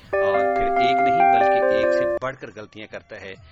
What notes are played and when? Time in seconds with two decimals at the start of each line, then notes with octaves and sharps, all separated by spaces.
0.13 G4 D5
0.34 C4 F5
0.56 G4 F5
0.76 C4 F5
0.99 G4 F5
1.19 C4 G5
1.40 G4 D5
1.62 C4 C5
1.83 F4 D5